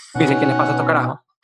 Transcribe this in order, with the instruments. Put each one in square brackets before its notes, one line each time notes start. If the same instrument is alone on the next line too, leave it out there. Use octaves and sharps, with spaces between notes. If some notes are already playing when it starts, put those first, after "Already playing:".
[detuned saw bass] B2 [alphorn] C#4 [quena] D#4 [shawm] F#5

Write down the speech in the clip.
Dice, ¿qué les pasa a estos carajos?